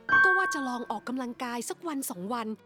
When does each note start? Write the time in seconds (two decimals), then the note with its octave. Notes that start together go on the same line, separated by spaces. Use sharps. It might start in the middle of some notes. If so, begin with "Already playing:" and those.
0.09 C#6 G6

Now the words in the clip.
ก็ว่าจะลองออกกำลังกายสักวันสองวัน